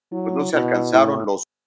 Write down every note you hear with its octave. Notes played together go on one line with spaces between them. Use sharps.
F#3 E4
E4
B2 E4
E4
A2 E4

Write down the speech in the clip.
pues no se alcanzaron los